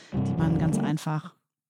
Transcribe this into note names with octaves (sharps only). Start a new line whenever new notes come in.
G2 C3 E3 G3
E1 B1 F#2 C#3
D3 G3 A3 A#3